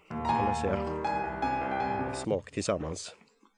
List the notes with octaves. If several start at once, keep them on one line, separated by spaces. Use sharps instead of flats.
D#2
A#5
D#2 G#5
D#2
G3
D#3
C2 G#5
C2
C3 G#5
C2
G5
C2 G#5
C3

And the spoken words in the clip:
vad ska man säga, smak tillsammans.